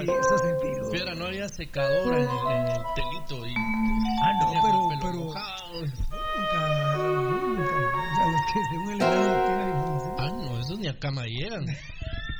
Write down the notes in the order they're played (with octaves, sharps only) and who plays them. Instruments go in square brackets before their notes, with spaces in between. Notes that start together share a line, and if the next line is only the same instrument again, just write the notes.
[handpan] C5
[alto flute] C#5
B3
C6
E5
B5
[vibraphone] A3
A3
F#5
A5
A5
[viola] D#5
F#4
C#5
A#5
[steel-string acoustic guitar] F#4 A#4 C5 E5 F#5 G5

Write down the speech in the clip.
Sos el, sos el. Viera, no había secadora en el, en el telito y Ah, no, pero, pero vos nunca, nunca, a los que según el enano tienen la información. Ah, no, esos ni a cama llegan.